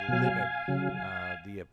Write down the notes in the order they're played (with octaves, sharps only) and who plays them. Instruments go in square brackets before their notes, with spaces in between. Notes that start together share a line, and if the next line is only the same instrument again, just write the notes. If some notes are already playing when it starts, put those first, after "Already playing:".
Already playing: [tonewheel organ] F5 G#5
B2 F#3
C#3 F#3